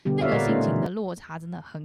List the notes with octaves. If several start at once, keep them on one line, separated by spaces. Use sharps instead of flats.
B2 D3 G3 B3 G4
F4 C#5 D5 E5 F5
A#2 A#4 B4 D5 F#5
A3 C#4 D#4 F4
B2 D3 E3 G3